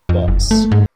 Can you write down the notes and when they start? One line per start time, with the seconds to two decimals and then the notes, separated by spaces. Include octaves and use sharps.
0.09 F2
0.28 F#1
0.51 A3
0.72 G#2